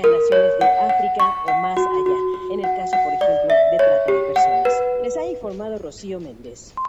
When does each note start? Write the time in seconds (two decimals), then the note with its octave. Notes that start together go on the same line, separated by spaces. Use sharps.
0.04 A#4
0.32 C#5
0.61 F#5
0.89 F#5
1.20 C#6
1.48 F#5
1.77 F#4
2.06 F#4
2.34 F#4
2.64 F#5
2.93 F#5
3.21 D5
3.50 E5
3.79 C#5
4.08 G4
4.36 F#5
4.65 B4